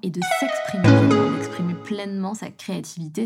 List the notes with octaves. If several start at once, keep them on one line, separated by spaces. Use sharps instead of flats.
F#5
E5
D#5
A2 G#3 C#4 B4
G#4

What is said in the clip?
et de s'exprimer pleinement, d'exprimer pleinement sa créativité,